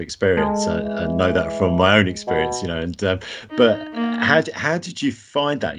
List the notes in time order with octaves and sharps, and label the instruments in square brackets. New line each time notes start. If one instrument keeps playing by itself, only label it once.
[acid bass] G#3 [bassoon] A4
[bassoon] E3
B2
[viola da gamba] D#4
A#3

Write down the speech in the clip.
experience. I, I know that from my own experience, you know. And um, but how how did you find that?